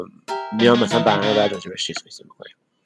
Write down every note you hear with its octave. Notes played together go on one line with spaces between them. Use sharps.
G4 A#4 E5 G#5
G3
G#3
E3 E4 A#4 D#5 A#5
D#3
C#3
C#5